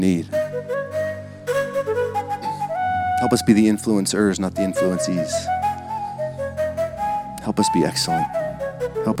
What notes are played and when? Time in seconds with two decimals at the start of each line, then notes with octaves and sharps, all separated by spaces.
0.33 D#5
0.53 B4
0.68 B4
0.73 C#5
0.93 D#5
1.48 B4
1.54 C#5
1.74 C#5
1.87 A4
1.95 B4
2.15 G#5
2.30 G#5
2.45 A5
2.60 G#5
2.69 E5
2.75 F#5
4.57 E5
4.76 C#5
4.97 D#5
5.17 D#5
5.32 E5
5.47 F#5
5.63 G#5
5.89 A5
5.98 G#5
6.18 D#5
6.38 C#5
6.58 D#5
6.77 E5
6.99 G#5
7.59 A5
8.08 F#5
8.19 G#5
8.34 E5
8.40 D#5
8.60 C#5
8.80 B4
8.95 A4